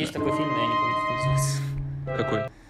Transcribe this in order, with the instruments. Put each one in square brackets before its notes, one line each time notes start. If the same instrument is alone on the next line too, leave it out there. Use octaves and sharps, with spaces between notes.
[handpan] D4 D#4 A4 [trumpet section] D#5 C6
[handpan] C#3
[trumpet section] G4 E5 [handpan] C5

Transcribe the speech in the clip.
есть такой фильм, но я не помню, как он называется. Какой?